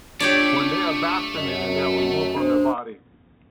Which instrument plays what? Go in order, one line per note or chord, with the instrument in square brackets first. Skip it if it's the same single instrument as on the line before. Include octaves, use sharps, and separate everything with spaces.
[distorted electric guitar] A3 [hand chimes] D4 F4 D6 [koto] G4 C#5 D5
[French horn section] F#2 [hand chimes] D#5
[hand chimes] D4 C5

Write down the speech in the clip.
when they are vaccinated and they are removed from their body.